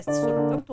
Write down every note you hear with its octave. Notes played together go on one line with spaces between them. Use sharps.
D3 D5
A#3
D3